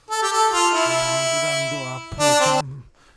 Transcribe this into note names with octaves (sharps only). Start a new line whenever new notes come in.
A4
G4
A4
F4
E4
D4
C4